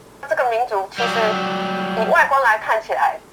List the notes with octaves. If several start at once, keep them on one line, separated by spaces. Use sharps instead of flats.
F#3 G3